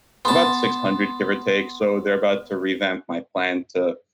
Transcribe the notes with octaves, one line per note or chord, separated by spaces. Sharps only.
B3 A5 C6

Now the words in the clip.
About 600, give or take. So they're about to revamp my plan to